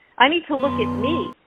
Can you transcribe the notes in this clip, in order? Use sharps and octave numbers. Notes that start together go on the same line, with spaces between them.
F#2 B3 C6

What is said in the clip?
I need to look at me.